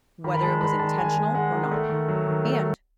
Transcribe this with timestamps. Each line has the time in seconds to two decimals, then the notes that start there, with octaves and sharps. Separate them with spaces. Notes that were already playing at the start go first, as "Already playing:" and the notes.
0.24 D#3 B5
0.34 B5
0.42 G#3 A5
0.61 G#3 B5
0.79 D#3 A5
0.97 D#3 G#5
1.16 G#3
1.34 G#3 F#5
1.53 D#3
1.71 A3
1.89 D#3
2.08 F#3
2.27 D#3
2.45 A3